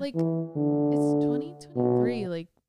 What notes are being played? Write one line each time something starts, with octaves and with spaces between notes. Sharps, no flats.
E3
D3
B2